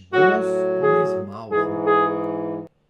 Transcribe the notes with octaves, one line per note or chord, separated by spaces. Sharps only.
A2 F#3 F#4
G#4
G#2 E3 G#4
G#4